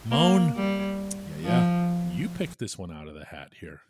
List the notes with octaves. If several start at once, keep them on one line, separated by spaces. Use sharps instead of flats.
A#3
G3
F3